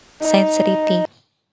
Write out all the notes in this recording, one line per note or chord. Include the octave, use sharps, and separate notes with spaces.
D#4